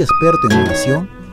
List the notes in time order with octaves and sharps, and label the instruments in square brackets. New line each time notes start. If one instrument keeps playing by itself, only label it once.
[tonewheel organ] D#6
[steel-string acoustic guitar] G#2 B2 A3 [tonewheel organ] G#6
[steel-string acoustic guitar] D#3 C#5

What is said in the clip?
experto en oración